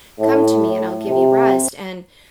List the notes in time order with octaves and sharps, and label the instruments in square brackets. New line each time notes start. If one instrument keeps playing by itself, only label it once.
[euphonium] A2
C3